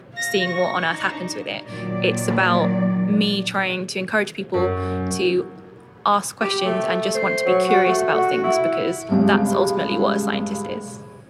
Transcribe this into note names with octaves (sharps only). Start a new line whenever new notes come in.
F5 A#6
C#6
D4 D#4
A#2 D#3 F#3 D5
F#2
G4
A3
C5
F#3
F#4
A3
F#4
E4
C#2 G2